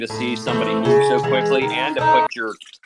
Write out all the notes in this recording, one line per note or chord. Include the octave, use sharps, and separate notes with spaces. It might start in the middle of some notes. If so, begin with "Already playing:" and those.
A2
E3 A3 C4
C#3
E3 G#3
D#3
A3 D#4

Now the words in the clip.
to see somebody move so quickly and to put your